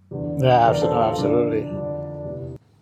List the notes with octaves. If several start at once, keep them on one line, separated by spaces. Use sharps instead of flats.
E2 D3
E2 D3 A#4 D5
A4 C5
F4 A4
F2 D3 D4
F2 D3
E2 C3 E3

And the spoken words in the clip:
Yeah, absolutely, absolutely.